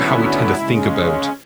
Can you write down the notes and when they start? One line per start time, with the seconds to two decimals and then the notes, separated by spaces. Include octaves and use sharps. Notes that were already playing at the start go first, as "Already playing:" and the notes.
Already playing: D3 F#3 B3 C#4 E4
0.54 C#3 G#3 C#4